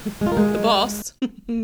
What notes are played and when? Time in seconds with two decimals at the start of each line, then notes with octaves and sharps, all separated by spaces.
0.21 G#3
0.27 F4
0.32 A#4
0.37 G#3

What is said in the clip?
the boss,